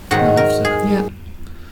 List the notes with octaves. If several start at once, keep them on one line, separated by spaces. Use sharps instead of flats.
G#2 D#3 F#3 F#4
A#4
G#4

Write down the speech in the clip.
Nou, heftig. Ja,